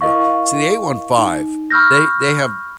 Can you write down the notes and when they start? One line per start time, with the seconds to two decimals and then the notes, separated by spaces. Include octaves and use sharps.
0.01 E4 A#4 D#5 F5 C#6
1.18 D#4
1.70 B5 C#6 E6 F6 G6 A#6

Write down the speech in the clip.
you. See, the 815, they, they have